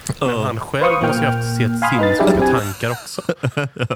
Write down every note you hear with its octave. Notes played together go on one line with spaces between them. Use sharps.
B4 C5 F5 C#6 D#6
A#2 A#3 G5 F6
F5 G#5 B5 C6 D#6 F6
D#4 B4 A6
F#3 D4 E4 G4 G#4
C4 G4 G#5